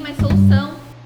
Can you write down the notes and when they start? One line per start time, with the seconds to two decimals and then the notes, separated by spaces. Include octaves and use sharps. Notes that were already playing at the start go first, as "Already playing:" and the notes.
0.19 G#2
0.30 G2